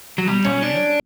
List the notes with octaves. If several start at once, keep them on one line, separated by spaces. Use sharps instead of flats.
F#3
G3
C#4
D4